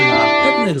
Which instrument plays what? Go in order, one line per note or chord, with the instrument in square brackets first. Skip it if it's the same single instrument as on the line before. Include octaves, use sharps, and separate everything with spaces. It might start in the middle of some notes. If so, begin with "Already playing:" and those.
Already playing: [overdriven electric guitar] D4 [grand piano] G4
[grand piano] E4
G4